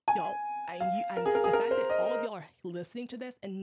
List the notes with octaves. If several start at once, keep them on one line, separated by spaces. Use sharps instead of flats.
G#5
F5
A#4
G#4
A#4
G#4
A#4
C5
D#5